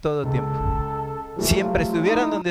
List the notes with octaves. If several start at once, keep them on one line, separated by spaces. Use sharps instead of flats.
C#2 A4
E3 F3 G3 A3
F#3 F4
D#4 E4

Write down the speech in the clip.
todo tiempo. Siempre estuvieran donde